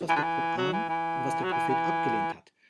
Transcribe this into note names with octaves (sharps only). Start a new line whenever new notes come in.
E3
D3
E3
F#3
E3
E3
F#3
E3
E3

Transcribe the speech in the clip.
was der Koran und was der Prophet abgelehnt hat,